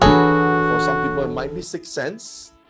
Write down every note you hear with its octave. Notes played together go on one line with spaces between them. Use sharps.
E3 F#3 D4 F#4 G#4 A4 B4